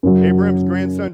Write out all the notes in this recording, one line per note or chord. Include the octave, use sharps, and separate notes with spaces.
F#2 C#3 F#3